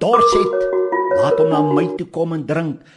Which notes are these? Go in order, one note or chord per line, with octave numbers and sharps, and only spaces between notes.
A#4 D6
F#4
C#5
F#4
F4
C#5
A#4
D4
F#4